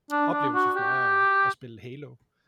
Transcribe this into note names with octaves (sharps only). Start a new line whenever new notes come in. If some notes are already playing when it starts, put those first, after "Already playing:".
D4
D4
F#4
G4